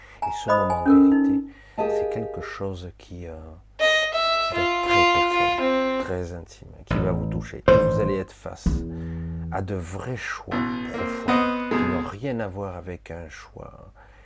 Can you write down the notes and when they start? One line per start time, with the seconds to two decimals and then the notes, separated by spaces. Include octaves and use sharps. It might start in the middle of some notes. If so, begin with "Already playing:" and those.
0.22 G#5 A#5
0.48 C5 D#5 B5 D#6
0.70 G#5
0.86 C#4 A4 A#4
1.12 D#4
1.78 G4 G#4 A#4 D#5 F5 A5
3.80 D#5
4.14 E5
4.54 F4
4.88 F4
5.32 F4
5.60 C4
6.90 A1
7.68 A1 G2 D#3 C5
8.66 E2
10.51 A1 B2
10.94 A#3 C4
11.28 B3 C4 D#5 F#5
11.71 F2 B2 G#3